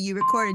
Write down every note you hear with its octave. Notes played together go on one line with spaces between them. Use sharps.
C6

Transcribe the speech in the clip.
you record it.